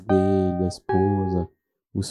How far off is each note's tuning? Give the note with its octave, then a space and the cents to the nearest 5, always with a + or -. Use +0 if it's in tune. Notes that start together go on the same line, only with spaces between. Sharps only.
D#5 -20 G5 -20
G4 -30 G#5 +0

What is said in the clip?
dele, a esposa, os